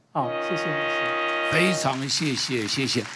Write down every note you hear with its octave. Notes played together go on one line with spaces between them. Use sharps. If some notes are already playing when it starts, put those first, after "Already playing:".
D#3 C#4 F4 D#5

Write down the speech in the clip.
好，谢谢牧师。非常谢谢谢谢。